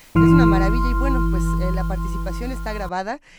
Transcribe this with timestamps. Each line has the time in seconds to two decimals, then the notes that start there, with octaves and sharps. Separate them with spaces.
0.15 G1 E3 C6 F6